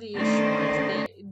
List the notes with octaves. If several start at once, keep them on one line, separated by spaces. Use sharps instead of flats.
D3 D#3 A3 C#4 C5 D5